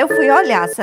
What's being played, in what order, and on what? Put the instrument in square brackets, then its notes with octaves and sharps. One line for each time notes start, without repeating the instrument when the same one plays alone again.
[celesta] E4 A4 C#5 A6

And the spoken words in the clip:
eu fui olhar se